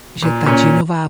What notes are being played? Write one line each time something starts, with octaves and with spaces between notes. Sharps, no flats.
A#2
A#2 C#4